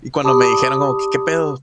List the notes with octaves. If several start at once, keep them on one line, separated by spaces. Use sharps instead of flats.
G4 D5 A5 B5 D6 D#6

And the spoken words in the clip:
Y cuando me dijeron como que, ¿qué pedo?